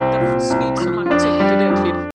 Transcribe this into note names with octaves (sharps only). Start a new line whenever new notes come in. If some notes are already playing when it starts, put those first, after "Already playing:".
Already playing: C2 C4
A#2
C2
F3
F4
F2 D4
G3
F2